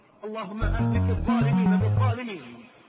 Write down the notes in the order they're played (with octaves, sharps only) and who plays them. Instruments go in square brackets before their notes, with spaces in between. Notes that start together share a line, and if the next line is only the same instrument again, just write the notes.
[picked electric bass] F#1
A#2
F#2
D#1
A#3
C#3
F#3
F#3
G#2
G#2